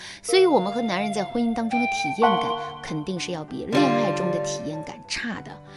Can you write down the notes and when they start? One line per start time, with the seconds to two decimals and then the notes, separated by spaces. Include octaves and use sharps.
0.29 A#4 F5
1.71 G5
2.22 A#3 F5 F#5 A5 C6 C#6
3.72 D3 G3 F4